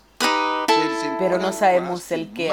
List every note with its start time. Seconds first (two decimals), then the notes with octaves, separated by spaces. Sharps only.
0.20 D#4 G4 B4 D#6
0.68 E4 A4 A5